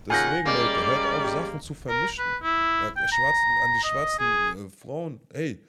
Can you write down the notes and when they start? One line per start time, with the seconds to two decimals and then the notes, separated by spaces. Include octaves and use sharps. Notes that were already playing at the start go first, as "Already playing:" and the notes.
0.10 D#2 C#3 F4 F#5 G#5 G6 A#6
0.45 G3 G#3 A#3 C#4 D5
1.24 G4
1.89 A#4
2.19 B4
2.43 E4
2.96 G5
3.12 A#5
3.84 D#5
4.19 G#4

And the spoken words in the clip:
Deswegen, Leute, hört auf, Sachen zu vermischen. Ja, Schwarzen, an die schwarzen äh, Frauen, ey,